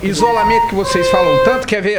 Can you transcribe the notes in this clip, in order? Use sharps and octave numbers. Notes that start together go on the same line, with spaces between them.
A#5
C5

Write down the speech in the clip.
Isolamento que vocês falam tanto, quer ver?